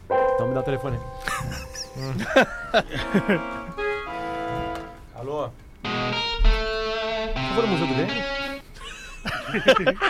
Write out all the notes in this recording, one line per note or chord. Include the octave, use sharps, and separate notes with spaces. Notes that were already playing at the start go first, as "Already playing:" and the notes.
B4 C5 G5
A#3 C4 C#4 E4
C#4 G#4
A2 E3 B3 E4 F5
B2 G#3
A#4
A3
C3
C#4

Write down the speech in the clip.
Então me dá o telefone aí. Alô? Por favor, o Museu do Grêmio?